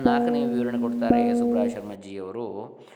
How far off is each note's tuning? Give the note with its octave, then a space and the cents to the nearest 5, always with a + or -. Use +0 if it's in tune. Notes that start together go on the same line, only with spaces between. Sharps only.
A#3 +45
A#3 +40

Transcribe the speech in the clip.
ನಾಲ್ಕನೇ ವಿವರಣೆ ಕೊಡ್ತಾರೆ ಸುಬ್ರಾಯ ಶರ್ಮಜ್ಜಿಯವರು